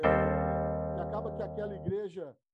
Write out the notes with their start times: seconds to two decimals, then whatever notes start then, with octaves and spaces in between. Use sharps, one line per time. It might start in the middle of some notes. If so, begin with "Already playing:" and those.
0.03 D#2 G3 C4 A4 C5 G5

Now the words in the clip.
É, que acaba que aquela igreja,